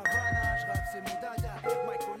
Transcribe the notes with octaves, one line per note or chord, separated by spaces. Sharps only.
F5 A#6
A#4 B4 F#5 G#5